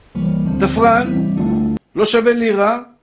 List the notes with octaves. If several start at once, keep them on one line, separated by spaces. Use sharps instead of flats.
C2 C3 E3 G3 A#3
D2 D3 F3 C4
E2 C3 G3
E3 G3 C4 E4
D2 D3 A3 D4 F4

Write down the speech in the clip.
תפרן, לא שווה לירה,